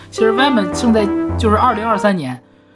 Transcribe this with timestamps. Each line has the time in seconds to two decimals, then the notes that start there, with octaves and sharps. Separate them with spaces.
0.18 G4
0.38 D4
0.72 E2
0.99 E4
1.29 F2
1.57 G#6
1.70 A#4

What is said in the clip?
其实 Y 们正在就是二零二三年，